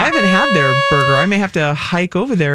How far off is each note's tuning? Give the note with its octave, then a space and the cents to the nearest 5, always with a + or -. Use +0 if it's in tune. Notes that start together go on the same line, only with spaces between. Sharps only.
C#5 +10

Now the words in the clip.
I haven't had their burger. I may have to hike over there.